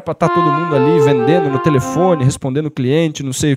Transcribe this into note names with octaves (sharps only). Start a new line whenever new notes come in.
F4
A4
G4
F4
C4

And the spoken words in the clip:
para estar tá todo mundo ali vendendo no telefone, respondendo o cliente, não sei o